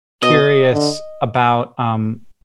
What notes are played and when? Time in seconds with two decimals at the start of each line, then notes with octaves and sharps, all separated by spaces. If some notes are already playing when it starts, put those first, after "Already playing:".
0.22 B2 D#5
0.73 D3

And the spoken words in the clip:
curious about um,